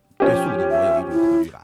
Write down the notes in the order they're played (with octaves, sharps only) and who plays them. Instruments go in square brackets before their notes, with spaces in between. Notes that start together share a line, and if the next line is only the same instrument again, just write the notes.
[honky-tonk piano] F3 C#4 G4
[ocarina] E5
E4